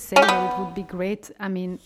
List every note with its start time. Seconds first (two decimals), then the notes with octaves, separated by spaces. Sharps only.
0.16 C#4
0.22 G4
0.28 B3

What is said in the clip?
say that it would be great I mean